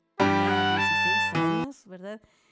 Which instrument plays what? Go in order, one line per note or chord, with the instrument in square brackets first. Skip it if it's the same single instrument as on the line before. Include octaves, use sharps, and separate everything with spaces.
[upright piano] G2 G3 [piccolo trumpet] G4
[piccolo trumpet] F#5
A5
[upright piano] E3